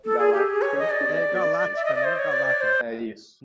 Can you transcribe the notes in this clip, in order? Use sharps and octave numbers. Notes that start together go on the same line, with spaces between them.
A4
G#4
G4
G#4
C#5
D#5
D5
E5
D#5
D5
C5
C#5
D5
D5
C5